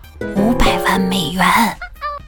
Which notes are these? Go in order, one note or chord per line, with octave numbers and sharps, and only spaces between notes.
G#3 E4 B4
E2 B2 E3 F#3 C4
F4 G#4 C#5 D5 F5 G5
C3 G3 G4 A4 A#4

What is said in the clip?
：“五百万美元。”